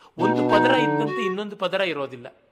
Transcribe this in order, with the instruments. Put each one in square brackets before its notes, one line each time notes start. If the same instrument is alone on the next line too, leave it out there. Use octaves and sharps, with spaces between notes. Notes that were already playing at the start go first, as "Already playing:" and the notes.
[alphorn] B2 [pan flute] D#4
[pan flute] D4
D#4
[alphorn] D3
[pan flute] F#4